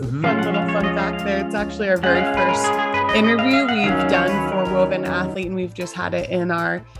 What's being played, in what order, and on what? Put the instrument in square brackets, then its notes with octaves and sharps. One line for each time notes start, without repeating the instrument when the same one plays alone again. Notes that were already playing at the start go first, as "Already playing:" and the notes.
[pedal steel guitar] F3 G#3 C#4 F4 F5
F#5
F5
C#5
D#5
F5
F5
G#3 C#4 F4 F#5
F5
F5
B4
A#4
G#4
G#4
B4
D#5
D#5
F5
F5
F#5
D#3 F#3 C#4 F5
F5
C#5
B4
A#4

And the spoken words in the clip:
Mhm. Fun little fun fact there. It's actually our very first interview we've done for Woven Athlete, and we've just had it in our